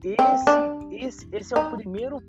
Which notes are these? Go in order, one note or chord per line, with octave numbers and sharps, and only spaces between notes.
C4
D4
D#4